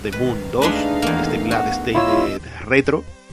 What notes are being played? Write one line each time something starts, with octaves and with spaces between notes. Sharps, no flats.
G#2 D#3 B4
G#3 A3 D4 D#4 B4 F5
E2 A#3
F#4
E4 F4 C#5 D#5 E6